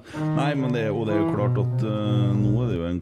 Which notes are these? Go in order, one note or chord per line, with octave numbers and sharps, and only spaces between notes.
D#3
D3
E3
B2
C3
B2
B1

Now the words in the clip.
nei, men det, og det er jo klart at uh, nå er det jo en